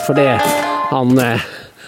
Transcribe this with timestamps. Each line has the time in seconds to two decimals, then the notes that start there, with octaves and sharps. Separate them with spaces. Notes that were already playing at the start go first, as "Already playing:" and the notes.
Already playing: D#5 F5
0.16 G#4
0.39 D4
0.62 F4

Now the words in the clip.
fordi han, eh,